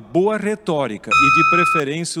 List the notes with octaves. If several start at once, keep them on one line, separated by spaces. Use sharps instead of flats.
D#6 E6 D#7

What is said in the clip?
boa retórica e, de preferência,